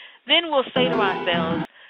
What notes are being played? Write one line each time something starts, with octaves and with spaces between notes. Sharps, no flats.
E3 F3 B3 E4 G#4 B4
A3 B3 C4 F4 G4 A#4
G5 G#5 B5 F#6 C#7 E7
B5
F#2 B2 F3 F#3
F2 G#2 D#3 E3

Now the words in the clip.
Then we'll say to ourselves,